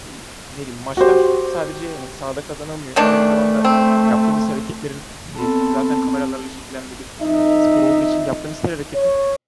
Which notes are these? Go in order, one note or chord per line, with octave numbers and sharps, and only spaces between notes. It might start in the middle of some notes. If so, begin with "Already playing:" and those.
F#4 G4 C5
D#3 E3 A3 D4
C4
B3 C4 A4
F2 D#4 E5
C#5